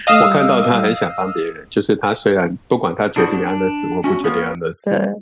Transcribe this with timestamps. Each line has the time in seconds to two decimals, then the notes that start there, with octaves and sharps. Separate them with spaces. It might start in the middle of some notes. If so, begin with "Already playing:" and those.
0.07 D#5 F5 D#6 E6
3.16 D4 E4 F#4 G#4 C5 D5
3.31 D4
4.04 C#4 F#4 E5
4.24 A#3 B3 C#4 F4 A#4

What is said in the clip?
我看到他很想帮别人，就是他虽然不管他决定安乐死或不决定安乐死。